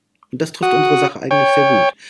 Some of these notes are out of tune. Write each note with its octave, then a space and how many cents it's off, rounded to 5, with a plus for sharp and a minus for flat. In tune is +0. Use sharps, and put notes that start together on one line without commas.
F#4 +0 F#5 +0 D#6 +0
C#5 +0 G5 +20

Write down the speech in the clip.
Und das trifft unsere Sache eigentlich sehr gut.